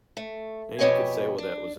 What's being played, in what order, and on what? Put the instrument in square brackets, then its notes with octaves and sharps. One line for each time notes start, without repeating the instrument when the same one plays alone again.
[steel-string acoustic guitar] A3
F2 B2 G4 C#5 D#5 G#5
D4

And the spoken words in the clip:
Now you could say, well, that was